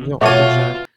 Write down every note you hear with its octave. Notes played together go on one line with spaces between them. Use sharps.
B2 A3 F4 C#5 E5 F#5 D6 D#7